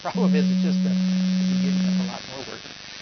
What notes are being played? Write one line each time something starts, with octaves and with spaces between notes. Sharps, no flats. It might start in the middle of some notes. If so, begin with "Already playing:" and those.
F#3